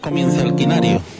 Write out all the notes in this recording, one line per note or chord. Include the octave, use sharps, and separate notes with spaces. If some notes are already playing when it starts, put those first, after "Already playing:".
F3
D3
C#4
A#3
F3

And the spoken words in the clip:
comienza el quinario